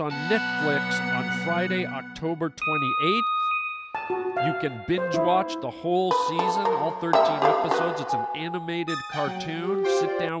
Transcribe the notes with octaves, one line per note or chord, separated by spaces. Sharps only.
B1 B3 F#5 A5
D#6
A5
F#4
F5
C5
E4
B4
A4
F#3 A#4
G3 A#3 E5
G4 A4 F5
F#4 B4
G#5
D#6 A6
F#5 G5
F#3
G4
F4 C5 G5
D5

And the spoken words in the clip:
on Netflix on Friday, October 28th. You can binge watch the whole season, all 13 episodes. It's an animated cartoon. Sit down